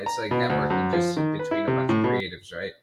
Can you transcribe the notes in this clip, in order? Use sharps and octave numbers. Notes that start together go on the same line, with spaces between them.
A#5
B2
D2
F#2
F3
D#3
B4
E4
C3
A2
B2